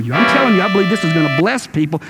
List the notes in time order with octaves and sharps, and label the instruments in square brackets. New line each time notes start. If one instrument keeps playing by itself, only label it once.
[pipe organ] E3 G3 A#3 C#4 D5 E5